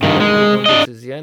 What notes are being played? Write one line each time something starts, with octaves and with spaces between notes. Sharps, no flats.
G2 D#3
G#3
D4 D#5